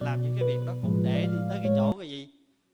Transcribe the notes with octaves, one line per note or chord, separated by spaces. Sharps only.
B2 F#3 D5
B4
B4
A2 F3 G#3
D5
F5
A2 G#3 C#5